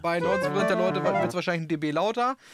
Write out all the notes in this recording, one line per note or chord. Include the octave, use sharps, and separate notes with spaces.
B4
C5
D3 C#5
A3 D5
A3
D3
G3 D#5
F5
A#2 E5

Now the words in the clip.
Bei so. 90% der Leute wird es wahrscheinlich ein dB lauter.